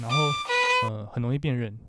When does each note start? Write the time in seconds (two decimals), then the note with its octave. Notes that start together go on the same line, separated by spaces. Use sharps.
0.10 D6
0.48 B4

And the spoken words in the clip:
然后呃，很容易辨认。